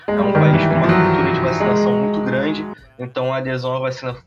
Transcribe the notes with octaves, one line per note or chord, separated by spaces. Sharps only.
G#3
G3
D#3
E3
E3
F3
F#3
G#3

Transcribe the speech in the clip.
é um país com uma cultura de vacinação muito grande, então a adesão à vacina